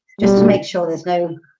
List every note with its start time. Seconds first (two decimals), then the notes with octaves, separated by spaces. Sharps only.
0.21 B1 G3
0.36 B2 A3 D4 F#4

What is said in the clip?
just to make sure there's no